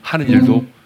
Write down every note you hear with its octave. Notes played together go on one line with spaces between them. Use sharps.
C3 B3 C4